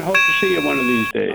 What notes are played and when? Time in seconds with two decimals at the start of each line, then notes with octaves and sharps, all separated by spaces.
0.14 C#6 G#6 D7 E7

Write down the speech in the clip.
Hope to see you one of these days.